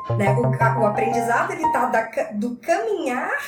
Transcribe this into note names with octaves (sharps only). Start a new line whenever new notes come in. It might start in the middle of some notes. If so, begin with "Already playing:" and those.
Already playing: C6
A#2
C3 A#5
C3
C3 A#5
G#5
G5
F5
A#5